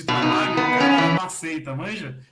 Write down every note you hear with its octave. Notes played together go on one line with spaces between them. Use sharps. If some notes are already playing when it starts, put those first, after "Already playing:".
B2
D#4
B3
C#4
E3